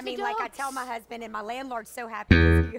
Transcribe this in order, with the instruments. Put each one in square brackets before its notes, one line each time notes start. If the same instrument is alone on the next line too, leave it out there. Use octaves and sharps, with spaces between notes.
[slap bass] E2